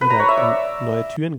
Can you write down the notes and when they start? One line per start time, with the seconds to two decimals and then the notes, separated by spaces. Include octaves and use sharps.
0.01 B4
0.10 A#5
0.19 C#5
0.28 E5
0.37 D5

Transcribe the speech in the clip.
wieder neue Türen